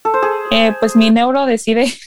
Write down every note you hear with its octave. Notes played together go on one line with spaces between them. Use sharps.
A4
C5
G#4